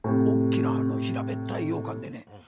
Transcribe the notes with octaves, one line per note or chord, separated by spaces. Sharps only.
A2 C3